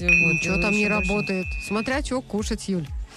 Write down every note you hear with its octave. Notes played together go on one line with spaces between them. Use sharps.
D#7 E7